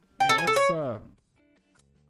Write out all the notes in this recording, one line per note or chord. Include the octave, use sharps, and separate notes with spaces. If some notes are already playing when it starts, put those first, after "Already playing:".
G5
A4
G#5
A4
C#5